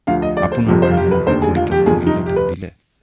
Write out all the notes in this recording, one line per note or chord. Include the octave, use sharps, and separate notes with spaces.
D2 D3 F3 F5
D#5
D5
C5
G1 F2 C3 F3
C5
F4
G4
B4
F1 D#2 D3 C5
G#4
F4
G4
G1 F2 C3 F3 G#4
D#4
G4
B4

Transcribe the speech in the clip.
আপোনাৰ আৰু মোৰ পৰিত্ৰাণৰ মূল্য তেওঁ দিলে।